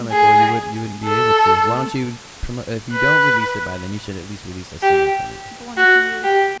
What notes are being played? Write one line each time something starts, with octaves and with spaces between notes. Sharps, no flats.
G#4
A4
B4
G4
F#4
G4